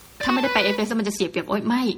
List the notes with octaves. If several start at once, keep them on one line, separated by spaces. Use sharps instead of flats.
D5
F#4
A5
B4